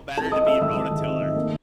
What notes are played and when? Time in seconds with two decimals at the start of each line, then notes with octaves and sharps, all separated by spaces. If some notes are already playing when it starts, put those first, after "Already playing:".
0.17 C4 A4 A5
0.32 C4 D#5 D#6
0.47 C4 E5 E6
0.61 D#3 E5 E6
0.76 D#3
0.91 D#3
1.06 C4
1.21 D#3
1.35 A#3